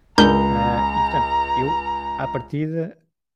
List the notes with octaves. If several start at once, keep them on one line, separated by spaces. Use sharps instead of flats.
C#2 D4 A#4 A#5 G6